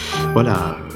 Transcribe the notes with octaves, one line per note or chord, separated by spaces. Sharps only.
D#2 G4 G5 D6